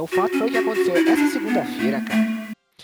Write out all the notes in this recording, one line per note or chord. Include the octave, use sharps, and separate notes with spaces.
F#4
C#4
F#4
F#4
E4
E4
D4
B3
A3
A3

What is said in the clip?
O fato foi que aconteceu essa segunda-feira, cara.